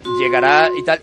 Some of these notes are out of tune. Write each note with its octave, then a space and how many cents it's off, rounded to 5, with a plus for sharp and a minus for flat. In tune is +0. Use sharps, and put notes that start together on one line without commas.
F#4 -35 C6 +15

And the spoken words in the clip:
llegará y tal.